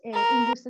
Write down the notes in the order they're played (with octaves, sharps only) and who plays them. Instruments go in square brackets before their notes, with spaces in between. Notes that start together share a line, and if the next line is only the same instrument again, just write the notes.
[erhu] A#4